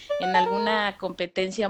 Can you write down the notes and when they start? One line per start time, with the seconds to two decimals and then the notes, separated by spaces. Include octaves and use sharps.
0.10 D5
0.22 F#5
0.34 A5
0.46 A#4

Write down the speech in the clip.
en alguna competencia